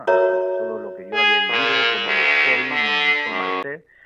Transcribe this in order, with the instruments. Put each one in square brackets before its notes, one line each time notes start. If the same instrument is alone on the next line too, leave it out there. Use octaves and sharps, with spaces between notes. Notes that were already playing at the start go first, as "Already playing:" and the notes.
[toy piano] F#4 A#4 C#5 E5 A#5
[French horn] G#4
A#2
D2
D3
F#2